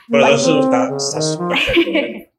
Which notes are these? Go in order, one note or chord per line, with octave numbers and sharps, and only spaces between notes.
A#3
A#3
C4
C#3
D#3
F3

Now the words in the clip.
pero eso está está súper perfecto, ¿eh?